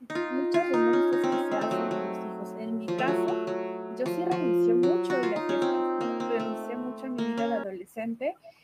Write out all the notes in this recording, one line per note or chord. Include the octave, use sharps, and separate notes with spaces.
D#4
F4
F4
D#4
C#4
D#4
C4
C#4
C4
A3
F#3
F#3
F3
A3
F#3
F#3
F#3
F3
F3
F#3
F#4
F4
D#4
C#4
C4
A#3
C4
A3
A#3
C#4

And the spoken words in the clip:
muchas renuncias que se hacen por los hijos. En mi caso, yo sí renuncié mucho a ir a fiestas, ¿no? Renuncié mucho a mi vida de adolescente,